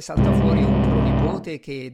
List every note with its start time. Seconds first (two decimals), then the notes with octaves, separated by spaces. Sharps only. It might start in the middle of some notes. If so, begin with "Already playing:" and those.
0.17 C2 G#2 G3